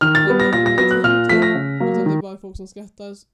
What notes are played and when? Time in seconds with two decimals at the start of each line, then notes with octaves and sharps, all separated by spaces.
0.01 D#3 F6
0.15 A6
0.27 G3 B3
0.40 A#6
0.53 A#2 A#6
0.66 A#6
0.78 F#3 B3 A#6
0.91 F#6
1.04 A#2 F6
1.29 F3 A3 B6
1.42 A#6
1.55 C#3
1.80 F#3 A#3
2.06 D#3